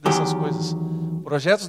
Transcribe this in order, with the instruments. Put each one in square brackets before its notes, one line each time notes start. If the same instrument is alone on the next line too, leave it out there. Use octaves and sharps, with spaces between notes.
[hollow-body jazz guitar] E2 D#3 F#3 G4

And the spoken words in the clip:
dessas coisas. Projetos